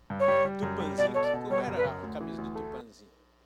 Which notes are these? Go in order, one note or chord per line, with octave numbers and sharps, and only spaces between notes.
G2
C#5
G3
G3
F#2
G3
B2 D5
A4 C#5
D5
B2
G3 C#5
F#2
B4
F#2
D2
E3
D2
A3